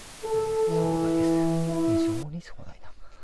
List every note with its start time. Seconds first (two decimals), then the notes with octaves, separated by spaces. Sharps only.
0.24 A4
0.69 E3
1.69 E4